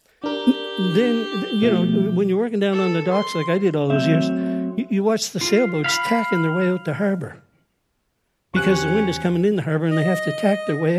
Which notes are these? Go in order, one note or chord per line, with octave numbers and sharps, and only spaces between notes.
D4 G4 A#4
B2 F3 A3
A4
C6
F#3 A3 C4 E5
F4
F5 B5
E2 C4 C#4 F#4 G4 C#6 F#6
D#5